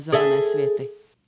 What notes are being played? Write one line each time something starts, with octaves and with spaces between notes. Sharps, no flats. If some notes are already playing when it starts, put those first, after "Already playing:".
G#4 A4 E5